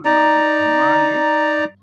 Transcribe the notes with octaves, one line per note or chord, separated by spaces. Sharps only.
D#4 D5 A#5